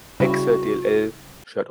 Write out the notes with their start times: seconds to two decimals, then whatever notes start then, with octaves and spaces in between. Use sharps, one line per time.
0.20 C#3 G3 E4 F#4